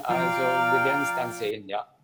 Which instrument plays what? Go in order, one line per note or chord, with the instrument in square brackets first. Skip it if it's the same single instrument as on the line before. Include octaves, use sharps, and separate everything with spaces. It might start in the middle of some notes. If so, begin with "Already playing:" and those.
[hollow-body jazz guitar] F3 [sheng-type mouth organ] D5 F5 G5 [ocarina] A#5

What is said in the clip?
Also wir werden es dann sehen, ja.